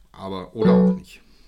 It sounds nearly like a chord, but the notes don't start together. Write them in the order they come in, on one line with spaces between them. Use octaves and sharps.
A4 F#3 B4